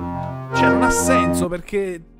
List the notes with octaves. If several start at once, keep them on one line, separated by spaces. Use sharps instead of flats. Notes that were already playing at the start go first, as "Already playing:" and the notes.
Already playing: F2
C3
F2 A#4
A#4
F2
D#5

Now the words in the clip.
Cioè, non ha senso perché.